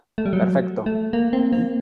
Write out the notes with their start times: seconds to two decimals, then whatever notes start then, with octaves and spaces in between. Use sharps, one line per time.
0.18 A3
0.26 G3
0.33 F#3
0.86 A3
1.13 A#3
1.33 C4
1.52 A#3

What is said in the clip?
Perfecto.